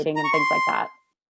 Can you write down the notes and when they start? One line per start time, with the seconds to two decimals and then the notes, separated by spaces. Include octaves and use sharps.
0.16 A#5
0.24 C#6
0.33 C6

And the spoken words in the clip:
reading and things like that.